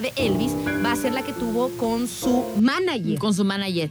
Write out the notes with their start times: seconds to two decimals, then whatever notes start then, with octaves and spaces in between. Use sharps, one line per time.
0.19 C2 G2 A#2 E3
0.66 G2 G3 F#6 G#6 C7 D7
1.04 A4
1.36 F3
2.22 A3 E4 F4 A#4 C5 C#5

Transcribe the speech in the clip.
de Elvis, va a ser la que tuvo con su manager, con su manager.